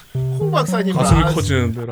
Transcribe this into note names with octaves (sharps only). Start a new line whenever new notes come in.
C3
D#3
F#3
D#3
F#3
D#3
D#3
G2
F#2